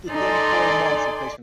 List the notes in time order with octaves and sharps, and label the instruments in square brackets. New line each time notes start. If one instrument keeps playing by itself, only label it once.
[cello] D#4 A4 [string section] D5 G#5 C6